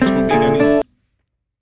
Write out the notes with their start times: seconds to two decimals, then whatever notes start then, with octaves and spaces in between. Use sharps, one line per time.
0.02 G3 A3 C4
0.31 A#2 D3 G#4
0.60 A3 D4 E4